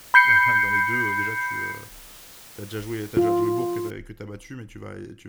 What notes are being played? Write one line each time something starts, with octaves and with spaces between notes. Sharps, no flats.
B5 G6 C7 C#7
F4